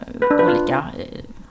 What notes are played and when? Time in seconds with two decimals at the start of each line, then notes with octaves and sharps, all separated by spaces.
0.22 B4
0.31 D4
0.39 B4
0.48 F4